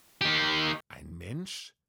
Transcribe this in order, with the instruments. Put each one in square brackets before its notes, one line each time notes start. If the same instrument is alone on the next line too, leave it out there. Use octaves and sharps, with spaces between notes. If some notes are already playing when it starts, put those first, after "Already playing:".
[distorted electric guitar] D#3 G4